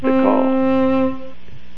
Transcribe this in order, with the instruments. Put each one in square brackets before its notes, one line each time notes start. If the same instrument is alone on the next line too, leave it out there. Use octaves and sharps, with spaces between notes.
[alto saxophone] C4